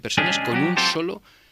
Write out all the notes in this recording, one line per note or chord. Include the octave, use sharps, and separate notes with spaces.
G#3 C#4 D4 G4 G#4
F#3 F#4 G4
C4 F4 G4 A4 C5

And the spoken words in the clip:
personas con un solo